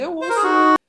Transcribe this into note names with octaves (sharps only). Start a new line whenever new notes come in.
C5
A#4
G#4
D#4 F#4